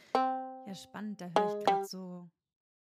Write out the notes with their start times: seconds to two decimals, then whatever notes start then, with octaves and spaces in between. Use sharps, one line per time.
0.15 C4
1.36 G#3
1.67 G3